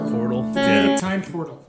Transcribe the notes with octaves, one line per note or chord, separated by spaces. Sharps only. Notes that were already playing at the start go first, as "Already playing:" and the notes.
Already playing: E3 A3 D4
C#4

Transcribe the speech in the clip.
portal. The comedic yeah. time portal.